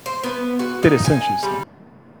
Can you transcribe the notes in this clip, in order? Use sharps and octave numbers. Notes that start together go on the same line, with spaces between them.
C5
B3
F#4
D#4
G#5
G3